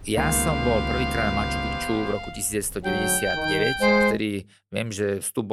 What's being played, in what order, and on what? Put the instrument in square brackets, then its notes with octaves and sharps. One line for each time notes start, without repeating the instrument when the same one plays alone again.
[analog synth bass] C#2 [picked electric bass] D#3 A#3 [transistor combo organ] B3 G4 C5 [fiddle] F5
[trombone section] G#1 D2 F#3 [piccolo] G5
[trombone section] D#3
[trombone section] G#3 [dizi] C5